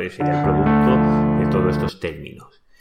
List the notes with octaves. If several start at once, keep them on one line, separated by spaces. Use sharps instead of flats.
D3
D2
A3
F3